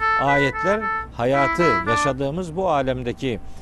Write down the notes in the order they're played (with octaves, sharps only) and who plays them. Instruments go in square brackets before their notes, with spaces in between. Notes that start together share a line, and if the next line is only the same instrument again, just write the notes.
[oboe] A4
B4
A4
A4
E4
E4
D4